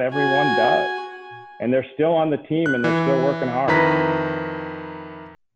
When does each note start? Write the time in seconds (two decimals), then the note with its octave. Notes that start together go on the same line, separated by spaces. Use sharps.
0.12 F#4 G#5
2.66 F#6
2.84 E3
3.68 F2 D#3 E4 B4 A#5 B6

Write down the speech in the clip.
everyone does, and they're still on the team and they're still working hard.